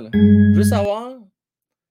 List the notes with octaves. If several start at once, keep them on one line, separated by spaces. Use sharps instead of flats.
G2 G#3 G#6